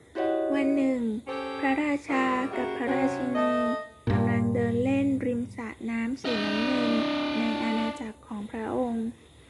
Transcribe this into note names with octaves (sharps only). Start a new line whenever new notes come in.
E4 F#4 G4 C#5 D#5 F#5
C#4 G4 A4 C5
A#2 G3 G#3 A#3 C4 F4
C#3 A#3 F#4 G4 E5
C3 F#3 C#4
A3 D#5
G2 A#2
D4 D#5